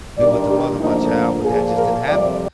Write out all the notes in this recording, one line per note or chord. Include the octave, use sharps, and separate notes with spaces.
G2 D#3 G3 D5
G4
D2 D3 F3 A#3 D#4
A#2 F3 A#3 G#4
A#4
F2 C3 G3 D5